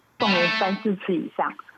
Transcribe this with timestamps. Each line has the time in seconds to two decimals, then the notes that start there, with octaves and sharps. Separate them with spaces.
0.21 B3
0.27 G3
0.34 A3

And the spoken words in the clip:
动员三四次以上。